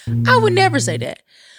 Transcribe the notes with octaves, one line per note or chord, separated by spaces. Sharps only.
A#2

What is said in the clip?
I would never say that.